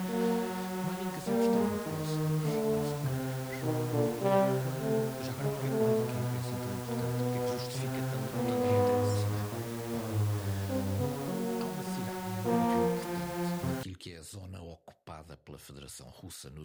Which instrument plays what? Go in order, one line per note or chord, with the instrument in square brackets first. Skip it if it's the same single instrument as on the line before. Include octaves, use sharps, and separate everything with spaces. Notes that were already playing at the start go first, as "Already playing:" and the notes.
Already playing: [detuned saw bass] F#3
[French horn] A#3
[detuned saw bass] G3 [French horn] A#3
[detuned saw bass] G#3
D#3
[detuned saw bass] D3 [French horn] A3
[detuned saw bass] C3
[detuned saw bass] B2 [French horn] D#3
[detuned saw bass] A#2 [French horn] D3
[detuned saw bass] C3 [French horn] G3
[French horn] A3
[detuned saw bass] C#3 [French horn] G#3
[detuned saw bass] C3
[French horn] A3
[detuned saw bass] B2
B2
[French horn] A#3
B3
[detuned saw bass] C3
[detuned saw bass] A#2 [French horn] B3
[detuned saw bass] G#2
G#2
A#2
A2
G#2
G2
[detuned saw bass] G2 [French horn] C4
[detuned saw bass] C#3 [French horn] B3
[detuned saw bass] F#3 [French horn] A#3
[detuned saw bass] F#3
[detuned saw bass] F3 [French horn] A#3
[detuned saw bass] F3
C3